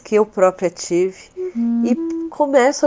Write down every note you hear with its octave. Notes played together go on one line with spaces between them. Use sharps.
F#4
A#3
E4